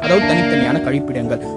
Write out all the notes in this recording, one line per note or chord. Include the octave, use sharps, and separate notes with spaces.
A#3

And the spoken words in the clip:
அதாவது தனித்தனியான கழிப்பிடங்கள்.